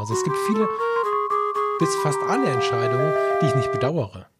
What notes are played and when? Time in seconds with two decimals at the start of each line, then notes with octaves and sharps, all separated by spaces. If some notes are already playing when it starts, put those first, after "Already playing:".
Already playing: A#5 B5
0.11 F#4 C6
0.28 G4 C6
0.45 C6
0.53 A4
0.62 C#6
0.79 A#4 C#6
0.96 C6
1.04 G#4
1.13 C#6
1.30 G#4 D6
1.55 G#4 C#6
1.80 G4 C6
1.98 B5
2.14 A#5
2.32 F#5
2.56 F5
2.83 E5
2.99 D#5
3.16 E5
3.30 F5
3.44 E5